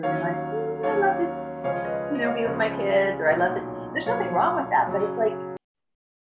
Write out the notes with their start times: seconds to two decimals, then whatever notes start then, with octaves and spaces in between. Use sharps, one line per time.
0.03 D#2 D#3 F#3 C#4 C#5 F5
0.83 D#2 D#3 F#3 C#4 C#5 F5
1.64 C#2 C#3 F3 G#3 C#4 C#5 F5
1.85 B4 D#5
2.15 D#5
2.24 C#5 F5
2.45 C#2 C#3 F3 G#3 C#4
3.26 B1 A#2 F#3 A#3
4.06 B1 A#2 F#3 A#3 C#5 F5
4.87 F#2 C#3 F#3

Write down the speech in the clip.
And you're like, mm, I love to, you know, be with my kids, or I love to. There's nothing wrong with that, but it's like